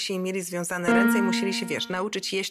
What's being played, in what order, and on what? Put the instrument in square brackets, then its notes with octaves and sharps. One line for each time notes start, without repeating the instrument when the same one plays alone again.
[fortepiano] A#3